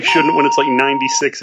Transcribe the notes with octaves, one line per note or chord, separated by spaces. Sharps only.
A#5